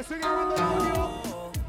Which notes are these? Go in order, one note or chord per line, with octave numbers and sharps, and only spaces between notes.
D#4 F4 F#4 D#6
G2 D#3 F3